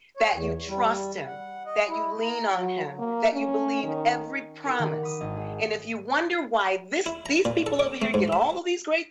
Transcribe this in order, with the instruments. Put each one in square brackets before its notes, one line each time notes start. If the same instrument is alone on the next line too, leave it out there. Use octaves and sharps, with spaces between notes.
[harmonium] C#5
E2
G3
F#5
D#5
E4
A#5
F#3
[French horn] A#3
C#4
D#3
[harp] D#4 G4 A#4
D#3 D5 F#5
B5 D#6
G#1 D#5
G#4
[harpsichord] E4
A#5
A#2
A4
D6
A3
G#2
E5